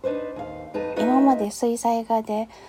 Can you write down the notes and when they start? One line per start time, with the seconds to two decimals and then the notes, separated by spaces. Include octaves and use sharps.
0.04 D4 D#4 B4 C5
0.36 D#2 F5
0.74 F2 D#4 B4 A5
0.96 A3 D#4 F4 B4 D#5 E5